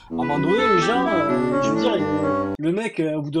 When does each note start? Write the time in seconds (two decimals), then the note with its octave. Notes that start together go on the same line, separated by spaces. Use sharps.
0.11 E2
0.22 B4
0.34 F#2
0.47 B4
0.57 G2 A4
0.74 E2
0.81 G4
0.93 F#2
1.05 E4
1.10 G2
1.27 B2 D4
1.51 C#4
1.63 A2
1.75 D4
1.98 G2 D4
2.22 C#4